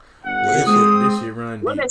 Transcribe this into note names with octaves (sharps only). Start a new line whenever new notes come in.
G1 F#5
G#3 C4 D#6